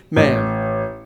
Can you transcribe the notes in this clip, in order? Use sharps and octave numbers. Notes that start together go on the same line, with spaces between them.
A1